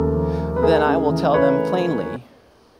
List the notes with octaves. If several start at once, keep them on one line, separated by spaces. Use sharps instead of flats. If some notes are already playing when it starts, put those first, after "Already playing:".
Already playing: D#2 C#3 F3 A3 A4 A#4
F3
A3
B4
A3 G#4 A#4
C#3
E3
C#3 B4 C#5
A3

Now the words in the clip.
Then I will tell them plainly,